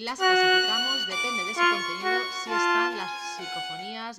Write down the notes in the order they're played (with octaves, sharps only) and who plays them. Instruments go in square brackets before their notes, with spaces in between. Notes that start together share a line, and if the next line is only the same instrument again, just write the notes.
[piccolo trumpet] F#4 [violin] F#6
[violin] D6
[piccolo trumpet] F4 [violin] C#6
[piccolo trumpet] F#4 [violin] C#6
[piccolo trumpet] F4 [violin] A5
[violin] G#5
F#5